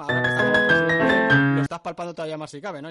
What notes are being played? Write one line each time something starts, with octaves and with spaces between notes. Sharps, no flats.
B2 A6
G#6
G#3 B3 G#6
G#6
E3 G6
A#6
A3 C4
A6
C#3 G6